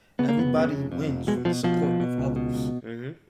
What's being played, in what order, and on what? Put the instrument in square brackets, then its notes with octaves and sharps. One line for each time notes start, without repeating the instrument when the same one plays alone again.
[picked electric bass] C#3 B3
A#3
F1 B3
C#3
F1
F2
F1
B2 G#3
B2 F3
B2 F3
B2
B2
C#2
B2
C#2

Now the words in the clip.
Everybody wins from the support of others. Mhm.